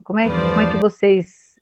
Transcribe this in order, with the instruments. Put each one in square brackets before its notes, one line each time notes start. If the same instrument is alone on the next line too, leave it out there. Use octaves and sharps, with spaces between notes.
[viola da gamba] E2 G2 E3 [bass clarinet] F3 [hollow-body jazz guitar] A3 B4 [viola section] C5 D5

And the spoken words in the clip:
Como é, como é que vocês